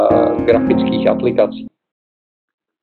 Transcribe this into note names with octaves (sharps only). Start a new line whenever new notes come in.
A#2 F3 A#3 D#4
C#4
C4
F2 C3 D#3 F#3 A3 C4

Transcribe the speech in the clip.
grafických aplikací.